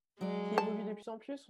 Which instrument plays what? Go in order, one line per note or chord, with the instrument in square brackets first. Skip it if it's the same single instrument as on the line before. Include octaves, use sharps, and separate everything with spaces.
[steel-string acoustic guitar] F#3 D5 [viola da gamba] G#3
[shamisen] A5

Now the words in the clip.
qui évoluent de plus en plus.